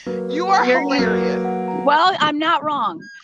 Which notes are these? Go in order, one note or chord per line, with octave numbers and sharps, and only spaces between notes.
F#3 A#3 B4
B4
F#5
A#5
F#3 A#3 B4
B4
F#5
A#5